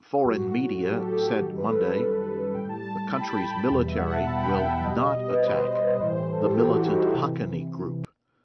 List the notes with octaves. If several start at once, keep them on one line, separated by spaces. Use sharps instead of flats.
G4
A2 F#3 F#4
G4
A4
G4
F#2 D#3 G3
B4
A4
A2 G3 G5
A5
A5
B5
G5
A5
E2 B2 G3
E5
F#5
A5
B5
G5
F#5
E5
B2 G3 D#5
D#5
D#5
B4
C5
A2 E3 G3 C5
A4
G4
F#4
E4
D#4
F#4
C3 E3 G4